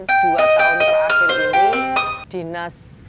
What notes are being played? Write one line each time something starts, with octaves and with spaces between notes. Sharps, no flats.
G5
D#5
G5
D#5
F6
C5
G4
C4
D#6